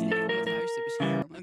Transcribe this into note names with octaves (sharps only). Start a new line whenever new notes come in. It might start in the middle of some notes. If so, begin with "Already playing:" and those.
Already playing: A2 F3 A3 C#4
A4
A#4
A#4
C#3 E3 G3